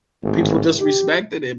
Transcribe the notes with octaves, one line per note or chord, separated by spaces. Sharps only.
G#1 A2
G4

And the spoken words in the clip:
people just respected it.